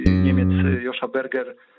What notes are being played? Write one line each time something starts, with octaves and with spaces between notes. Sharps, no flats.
F#2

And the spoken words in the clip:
Niemiec Josza Berger.